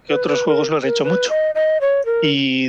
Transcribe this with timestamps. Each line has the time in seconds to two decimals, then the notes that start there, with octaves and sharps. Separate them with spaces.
0.09 B4
0.28 B4
0.48 A#4
0.85 A#4
1.04 B4
1.29 D#5
1.55 D#5
1.81 C#5
2.05 A#4